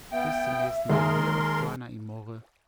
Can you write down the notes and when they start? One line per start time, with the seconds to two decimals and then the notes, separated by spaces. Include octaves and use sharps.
0.12 B3 E5 G5
0.90 D#2 G#3 G#4 A#4 C6